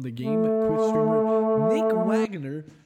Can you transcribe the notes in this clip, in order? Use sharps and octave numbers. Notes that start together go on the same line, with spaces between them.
A3
A3